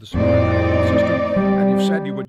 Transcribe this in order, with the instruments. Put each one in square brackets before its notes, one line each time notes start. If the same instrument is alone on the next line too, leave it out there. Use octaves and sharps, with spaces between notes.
[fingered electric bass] F2 A2 [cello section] C4 D#4 D5
[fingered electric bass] G3